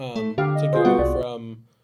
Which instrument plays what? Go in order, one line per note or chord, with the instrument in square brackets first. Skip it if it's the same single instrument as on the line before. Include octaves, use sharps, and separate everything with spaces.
[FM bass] A3
[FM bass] D3 [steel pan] G4 F5
[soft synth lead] D#5
[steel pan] F4 G#4 C5
[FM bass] G3 [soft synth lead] B3 [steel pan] F#4 F#5
[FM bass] C2 [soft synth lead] D5